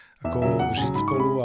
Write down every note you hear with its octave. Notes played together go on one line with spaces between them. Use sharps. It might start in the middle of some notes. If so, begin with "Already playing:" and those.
E2 E5
C#3 F#3 E5
E2 F#5
C#3 F#3 G#5
G#2 B5
C#6
G#3 C#4
B5